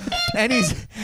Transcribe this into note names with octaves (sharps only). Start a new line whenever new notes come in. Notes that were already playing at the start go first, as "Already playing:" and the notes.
F5
D#5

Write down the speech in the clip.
and he's